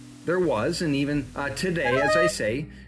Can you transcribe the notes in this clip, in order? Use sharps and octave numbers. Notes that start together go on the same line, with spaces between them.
G#5
C5
E5
G#5
D#5